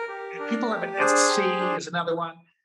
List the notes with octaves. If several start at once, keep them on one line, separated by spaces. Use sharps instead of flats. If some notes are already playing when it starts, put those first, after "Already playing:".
Already playing: A#4
G4
D4
G4
D5
D4 G#4 C5
G4
D4